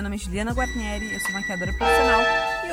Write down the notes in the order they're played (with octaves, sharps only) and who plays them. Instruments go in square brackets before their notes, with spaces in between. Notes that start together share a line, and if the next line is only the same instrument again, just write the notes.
[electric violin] B6
[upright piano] A#4 G5 [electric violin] E5 A5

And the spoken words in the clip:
nome é Juliana Guarnieri, eu sou maquiadora profissional e